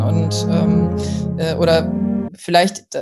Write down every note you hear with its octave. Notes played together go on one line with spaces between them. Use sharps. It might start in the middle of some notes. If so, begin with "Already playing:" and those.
Already playing: G#2 F3 G#3
F2 C#3
F2 C3 G3 A#3